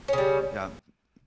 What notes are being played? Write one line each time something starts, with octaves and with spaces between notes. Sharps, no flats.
C#3 G3 C#4